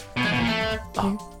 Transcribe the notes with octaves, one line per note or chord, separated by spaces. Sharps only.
B2
G#3
B2
A#2
A3